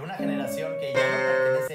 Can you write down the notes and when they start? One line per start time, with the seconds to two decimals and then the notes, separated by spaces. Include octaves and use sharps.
0.19 G#3 C#4 D5
0.44 C#5
0.95 C3 C5